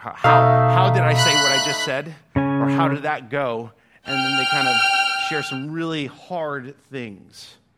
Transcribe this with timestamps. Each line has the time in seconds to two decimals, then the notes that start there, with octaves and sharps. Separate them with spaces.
0.24 B2 A3 D#4 E5 F5
1.13 B5 F#6
2.36 C#3 C#4 G#5
4.09 G5 F6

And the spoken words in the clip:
how, how did I say what I just said, or how did that go? And then they kind of share some really hard things,